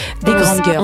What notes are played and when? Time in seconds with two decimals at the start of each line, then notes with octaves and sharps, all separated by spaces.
0.25 D4
0.57 D4